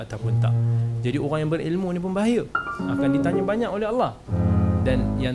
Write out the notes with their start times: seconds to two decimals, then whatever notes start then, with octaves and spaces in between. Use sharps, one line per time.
0.19 A#2
2.55 F6
2.67 D6
2.79 F#2
2.98 C#4
3.18 E1
3.33 G4
4.28 F2 G#2
4.85 G#1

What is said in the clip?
ataupun tak. Jadi orang yang berilmu ni pun bahaya. Akan ditanya banyak oleh Allah dan yang